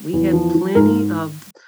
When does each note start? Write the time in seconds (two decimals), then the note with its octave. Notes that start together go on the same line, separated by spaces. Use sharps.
0.13 E2
0.33 F3
0.55 F3
0.75 G#2 A#4